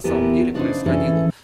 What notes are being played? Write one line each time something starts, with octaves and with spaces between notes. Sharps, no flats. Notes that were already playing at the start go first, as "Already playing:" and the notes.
E2 E3 B3 G4 A4 A#4
C#3 D4 D#4 F#4 B4 C5
E3 C#4 D4 G#4 A4